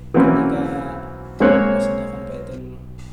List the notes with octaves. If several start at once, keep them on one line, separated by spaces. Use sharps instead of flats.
E3 F#3 A#3 C4 C#4 E4
G#3 A#3 C4 C5 C#5 F#6